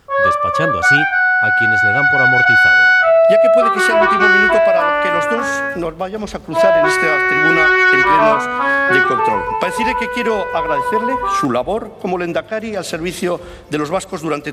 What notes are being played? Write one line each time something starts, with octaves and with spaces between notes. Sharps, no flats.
C#5
D5
D5
C#5
D5
F#5
G5
F#5
F#5
E5
G4
F#4
E4
F#4
G4
F#4
E4
D4
C#4
E4
F#4
G3
A3
B3
C#4
F#4
G4
A4
B4
A4
B4
A4
B4
G4